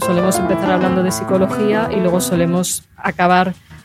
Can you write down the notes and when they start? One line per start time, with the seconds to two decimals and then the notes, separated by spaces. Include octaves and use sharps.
0.02 A2 C5
0.18 D5
0.23 A2
0.34 F4
0.45 E3 E4
0.65 E3 D4
0.81 C4
0.86 A2
1.08 A2
1.29 C3
1.50 C3 B3
1.71 E3 B3
1.93 E3 A3
2.13 C3 B3
2.35 C3 C4